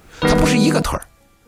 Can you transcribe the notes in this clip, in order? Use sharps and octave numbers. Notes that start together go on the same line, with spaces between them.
D#3 G3 B3 B4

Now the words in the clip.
它不是一个腿儿。